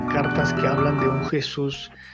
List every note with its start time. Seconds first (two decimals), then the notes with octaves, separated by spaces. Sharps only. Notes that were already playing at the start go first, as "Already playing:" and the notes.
Already playing: D2 B2
0.08 D6
0.13 E2
0.24 F#6
0.35 E2
0.40 F#6
0.56 G3 E6
0.78 B2 D6
0.98 E2 D6